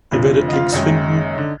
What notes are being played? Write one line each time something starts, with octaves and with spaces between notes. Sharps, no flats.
F1 F2 D3 F3
D#5
F4 F5
F#1 F#2 D#3 G#3 D#4 D#5
D3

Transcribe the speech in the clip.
Ihr werdet Links finden.